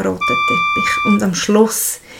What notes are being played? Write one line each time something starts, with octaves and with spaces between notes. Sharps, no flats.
D6